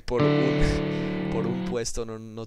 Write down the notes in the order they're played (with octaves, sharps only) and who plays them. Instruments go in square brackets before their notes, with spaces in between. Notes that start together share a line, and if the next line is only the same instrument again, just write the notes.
[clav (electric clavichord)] D3 [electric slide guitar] F#3 E4